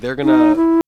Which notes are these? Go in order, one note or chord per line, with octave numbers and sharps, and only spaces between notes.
D#4
E4